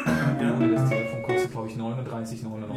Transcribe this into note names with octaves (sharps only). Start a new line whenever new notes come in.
D#2
C#3
A#2
E4
C3
C#5
F#4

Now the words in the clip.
ja? ohne das Telefon kostet glaube ich 39,99.